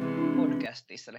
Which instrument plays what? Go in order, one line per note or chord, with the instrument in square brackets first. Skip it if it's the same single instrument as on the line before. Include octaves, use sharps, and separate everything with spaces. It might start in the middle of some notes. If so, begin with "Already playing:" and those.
Already playing: [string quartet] C3 E3 G#3 B3
[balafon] D4 E4
C4 D4
C#4